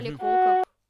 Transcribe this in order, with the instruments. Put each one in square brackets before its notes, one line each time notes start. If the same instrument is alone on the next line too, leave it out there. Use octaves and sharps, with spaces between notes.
[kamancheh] F#4